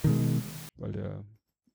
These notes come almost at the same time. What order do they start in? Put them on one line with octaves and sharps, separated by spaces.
D#3 B2 G#3